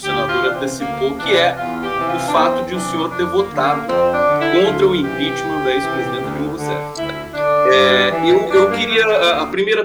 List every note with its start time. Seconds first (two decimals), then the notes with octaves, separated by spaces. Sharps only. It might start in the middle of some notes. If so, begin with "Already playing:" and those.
0.04 D2 G4
0.29 F4
0.42 C3 E3 D4
0.54 C4
0.80 D2 A#3
1.19 C3 E3 D4
1.57 E2 F4
1.82 G4
1.96 C3 E3
2.08 F4
2.28 D4
2.34 E2 C4
2.73 C3 E3 D4
3.11 F2 D4
3.36 A#3
3.50 D3
3.63 A#3
3.88 F2 C4
4.14 D4
4.27 D3
4.39 E4
4.65 D2 F4
5.04 C3 E3 G4
5.43 D2
5.80 C3 E3
6.19 D2
6.57 D3
6.96 D2 E4
7.34 D3 D4
7.73 G2
8.11 E3
8.50 G2 D4
8.70 A#3
8.88 E3 A3
9.08 A3
9.26 D2 A#3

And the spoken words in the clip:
senador antecipou, que é o fato de o senhor ter votado contra o impeachment da ex-presidenta Dilma Rousseff. É, eu, eu queria. A primeira